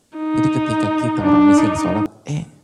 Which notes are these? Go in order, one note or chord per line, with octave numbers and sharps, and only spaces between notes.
D#4
D4
D#4